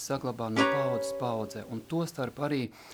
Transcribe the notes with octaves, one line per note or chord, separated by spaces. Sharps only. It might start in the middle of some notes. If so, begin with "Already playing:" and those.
C#4 G4 B4 C#5 A#5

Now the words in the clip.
saglabā no paudzes paudzē. Un to starp arī